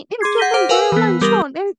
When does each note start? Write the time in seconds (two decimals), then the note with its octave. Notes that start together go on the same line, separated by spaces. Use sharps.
0.21 G#4 C6 D6 G#6 C7
0.38 F#5 G6 A#6 B6 D#7 G7
0.54 C5 F#5 D6 F6 D7
0.69 A#4 B4 F5 G#5 E6
0.92 E3 B3
1.21 G3 G4 A#4 D#6 A#6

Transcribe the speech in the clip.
你有做过，你就要认错，那